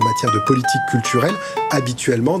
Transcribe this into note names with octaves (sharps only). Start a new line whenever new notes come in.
B5
D#5
D#6
G5
D5
C#5
A4
C#5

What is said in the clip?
matière de politique culturelle habituellement